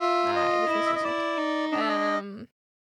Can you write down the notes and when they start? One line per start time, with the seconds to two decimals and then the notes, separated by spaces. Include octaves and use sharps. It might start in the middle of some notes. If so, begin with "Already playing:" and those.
Already playing: F4 E5
0.36 D#5
0.70 E4
0.86 E5
0.95 D#5
1.04 E4 D5
1.38 D#4
1.72 D4 D#5
1.80 E5
1.89 D#5